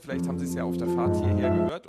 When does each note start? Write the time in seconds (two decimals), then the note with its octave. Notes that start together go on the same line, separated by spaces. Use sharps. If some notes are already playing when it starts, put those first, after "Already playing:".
0.11 F2
0.29 F2
0.49 F3
0.67 F3
0.86 F3
1.05 G#2
1.24 G#2
1.43 F3 E5